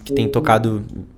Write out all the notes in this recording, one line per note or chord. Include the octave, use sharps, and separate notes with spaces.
C#3
D#3